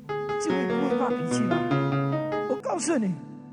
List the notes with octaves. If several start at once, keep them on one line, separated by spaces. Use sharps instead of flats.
G#4
G#4
F#3
A#3
B3
B3
B2
F4
C#3
C#3
D#4
G#4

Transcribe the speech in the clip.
就会不会发脾气吗？我告诉你，